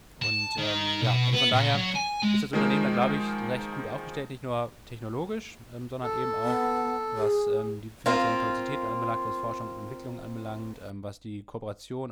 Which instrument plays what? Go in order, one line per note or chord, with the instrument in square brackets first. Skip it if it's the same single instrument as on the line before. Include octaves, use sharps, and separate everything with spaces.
[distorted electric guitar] A5
D#3
B2
B3
A#2
F#3
G#5
G#3
[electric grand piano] D#3 F3 G#3 A#3
[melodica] A4
[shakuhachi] B3
G#4
[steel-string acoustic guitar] A#3 C4 F4